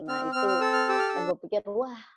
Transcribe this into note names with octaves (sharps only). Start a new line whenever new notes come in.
C4 F6
C4 F6
F6
A4 E6
F6
G4 E6
F6
E6
D4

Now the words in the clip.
Nah itu yang gue pikir wah